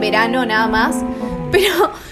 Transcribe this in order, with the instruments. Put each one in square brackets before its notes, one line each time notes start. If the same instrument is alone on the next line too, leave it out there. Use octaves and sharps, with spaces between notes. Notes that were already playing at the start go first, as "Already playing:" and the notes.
Already playing: [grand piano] F3 [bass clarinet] C4
[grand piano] A3 [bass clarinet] B3
[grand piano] A3
C4
[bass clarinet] A3 [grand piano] B3
[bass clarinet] F3
E3
D3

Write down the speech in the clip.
verano nada más, pero